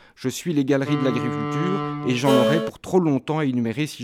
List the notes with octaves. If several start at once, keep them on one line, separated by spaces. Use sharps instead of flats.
D3
A3 C#5